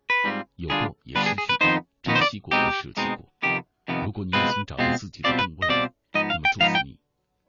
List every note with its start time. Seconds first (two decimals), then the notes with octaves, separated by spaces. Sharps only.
0.10 B4
0.24 G#2 G3 C4 F4
0.70 D3 G3 B3 D4 F4 G#4
1.15 D3 G3 B3 D4 F4 B4
1.26 G#4
1.38 G#4
1.49 B4
1.61 F2 D#3 B3 D#4 C5
2.06 F2 D#3 B3 D#4
2.15 C5
2.21 D5
2.51 B2 G#3 C4 D#4 G4
2.97 B2 G#3 C4 D#4
3.42 F2 C3 D#3 B3 G4
3.88 F2 C3 D#3 B3
4.33 B2 G#3 C4 F4 B4
4.78 B2 G#3 C4 F4
5.24 B2 G3 C4 F4 D5
5.39 B4
5.62 D#5
5.69 B2 G3 C4 F4 D5
6.14 G#2 F3 B3 D#4 D#5
6.30 F5
6.45 G5
6.60 G#2 F3 B3 D#4 F5
6.75 G5